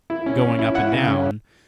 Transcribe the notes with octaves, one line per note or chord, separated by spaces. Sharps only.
E4
C#4
C#4
E4
E4 F#5
C#3
C#4